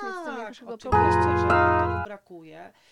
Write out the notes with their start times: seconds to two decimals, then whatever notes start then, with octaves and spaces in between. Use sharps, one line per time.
0.92 F2 A2 F4 G#4 B4 A#5
1.50 D#4 B4 F5 E6